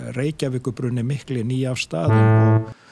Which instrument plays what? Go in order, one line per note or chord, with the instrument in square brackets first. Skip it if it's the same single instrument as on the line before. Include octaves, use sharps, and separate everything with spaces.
[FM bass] A2